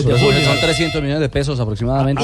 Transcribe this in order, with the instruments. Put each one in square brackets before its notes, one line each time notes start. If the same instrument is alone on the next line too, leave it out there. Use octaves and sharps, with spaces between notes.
[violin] E5 F5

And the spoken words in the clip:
Eso, eso julio. son 300 millones de pesos aproximadamente.